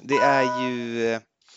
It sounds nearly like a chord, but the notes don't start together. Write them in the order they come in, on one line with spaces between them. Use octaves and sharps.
B5 F#6 D#5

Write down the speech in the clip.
Det är ju,